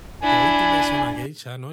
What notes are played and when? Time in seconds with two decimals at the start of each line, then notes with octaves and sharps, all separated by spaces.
0.23 D4 E4 G#5